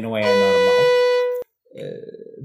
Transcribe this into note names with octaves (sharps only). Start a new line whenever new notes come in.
B4